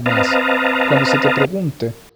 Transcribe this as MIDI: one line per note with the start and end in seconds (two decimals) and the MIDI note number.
0.06 1.45 60
0.06 1.45 71
0.06 1.45 75
0.06 1.45 77
0.06 1.45 81
0.06 1.45 82